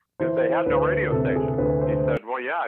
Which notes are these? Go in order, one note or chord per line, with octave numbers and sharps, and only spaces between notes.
E3 C5
D2 B4
C3 A4
G#4
D2 B4
C5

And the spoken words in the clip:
Because they had no radio station. He said, Well, yeah.